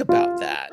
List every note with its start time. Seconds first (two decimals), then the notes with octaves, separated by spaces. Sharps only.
0.09 F4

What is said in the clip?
about that.